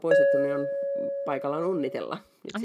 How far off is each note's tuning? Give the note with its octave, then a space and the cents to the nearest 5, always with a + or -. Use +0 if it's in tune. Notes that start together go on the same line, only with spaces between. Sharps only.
C#5 +10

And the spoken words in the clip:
poistettu, niin on paikallaan onnitella. Nyt